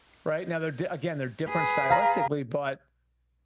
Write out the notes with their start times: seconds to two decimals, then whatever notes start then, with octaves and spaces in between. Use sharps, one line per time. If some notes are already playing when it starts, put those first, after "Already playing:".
1.49 G#4 B4
1.90 F5 A#5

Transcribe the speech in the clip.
right? Now they're di- again they're different stylistically, but